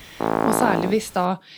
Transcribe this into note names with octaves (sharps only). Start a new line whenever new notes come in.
A1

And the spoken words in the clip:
Og særlig hvis da